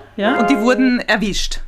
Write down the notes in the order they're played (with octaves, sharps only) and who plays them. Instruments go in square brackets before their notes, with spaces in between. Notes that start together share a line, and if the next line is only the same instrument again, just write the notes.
[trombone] G#3 [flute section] F4 G#4 C5 F5